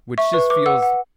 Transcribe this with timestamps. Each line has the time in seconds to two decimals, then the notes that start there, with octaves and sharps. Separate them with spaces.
0.18 E5 C#6
0.33 B4 C#6
0.50 B4 D6
0.66 F#5 E6
0.82 F#5